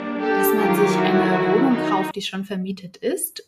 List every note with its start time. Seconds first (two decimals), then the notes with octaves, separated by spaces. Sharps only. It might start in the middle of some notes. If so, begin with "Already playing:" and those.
Already playing: G3 A#3 D4
0.20 G4 A4
0.56 D#3 F#3 A3 F4 G4
0.93 E4 F#4
1.66 D#4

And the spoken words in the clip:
dass man sich eine Wohnung kauft, die schon vermietet ist.